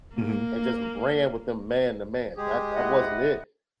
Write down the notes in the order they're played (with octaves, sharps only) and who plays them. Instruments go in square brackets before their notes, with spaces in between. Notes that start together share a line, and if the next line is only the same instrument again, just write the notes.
[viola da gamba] A#3
[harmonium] G#3 G4 G#4
[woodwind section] E4 D#5 F#5